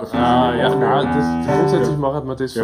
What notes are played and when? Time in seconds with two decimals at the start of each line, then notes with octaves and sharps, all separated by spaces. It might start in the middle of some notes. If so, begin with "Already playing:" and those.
0.13 E2
0.58 D3 G3
1.03 E2
1.48 D3 G3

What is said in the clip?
Das Ah, ja, auch nein, das, grundsätzlich macht man das Ja.